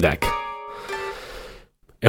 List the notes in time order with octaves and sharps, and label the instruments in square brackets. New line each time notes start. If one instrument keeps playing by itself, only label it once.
[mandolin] G#4 C#5 D5 [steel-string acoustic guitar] A#5
[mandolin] G4 A5